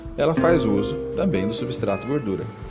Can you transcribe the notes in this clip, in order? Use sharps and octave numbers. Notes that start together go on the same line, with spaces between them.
C3 A#4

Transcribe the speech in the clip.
ela faz uso também do substrato gordura